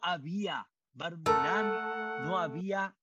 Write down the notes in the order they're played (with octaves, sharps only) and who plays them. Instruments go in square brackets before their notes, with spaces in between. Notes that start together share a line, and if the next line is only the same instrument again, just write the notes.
[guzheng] A3 [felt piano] A4 A#4 A5 [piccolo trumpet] F#5 [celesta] E6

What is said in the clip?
había Barminán, no había